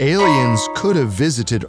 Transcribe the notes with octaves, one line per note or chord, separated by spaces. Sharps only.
D#4 G#4 C#5 B5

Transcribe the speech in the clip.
aliens could have visited